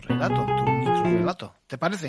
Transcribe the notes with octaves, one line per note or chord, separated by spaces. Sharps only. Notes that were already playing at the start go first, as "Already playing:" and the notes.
B2 B3
C2 G#4
C2 G#4
C3 A4
F3 G#4
F3 E4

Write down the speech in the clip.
relato, tu micro relato ¿te parece?